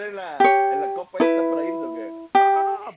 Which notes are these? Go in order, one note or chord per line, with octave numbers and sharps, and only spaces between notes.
G4 C#5
E4 B4
G4